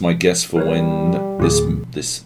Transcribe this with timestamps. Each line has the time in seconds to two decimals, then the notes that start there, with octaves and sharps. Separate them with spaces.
0.56 G3 A#4 B4 C#5
1.40 D2 A2 F4 G4 G#4